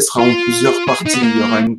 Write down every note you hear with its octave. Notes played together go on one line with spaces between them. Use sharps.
F4
G#4
D#4
B3
A#3